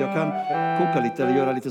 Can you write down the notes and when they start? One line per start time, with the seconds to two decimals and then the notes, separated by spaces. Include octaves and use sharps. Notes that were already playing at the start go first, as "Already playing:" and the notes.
Already playing: G3
0.20 E5
0.31 F#5
0.42 F#5
0.49 D3
0.53 E3 G5
1.21 F#3 G5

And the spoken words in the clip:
jag kan koka lite eller göra lite